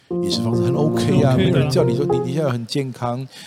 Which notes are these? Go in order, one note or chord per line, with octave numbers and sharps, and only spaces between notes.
F3
A#2
F3
A#2
A#2
C3
C3
C3
F3 A#4
F3
G#4
F3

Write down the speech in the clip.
饮食方式很 OK 啊，没有人叫你说你你现在很健康